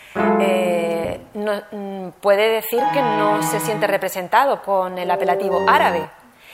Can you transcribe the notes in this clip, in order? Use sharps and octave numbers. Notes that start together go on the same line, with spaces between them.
F#3 G#3 E4 F4 A4
D#3 E3 D#4 B4 G#5
G3
F#2 A#5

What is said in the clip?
eh, mm, puede decir que no se siente representado con el apelativo árabe.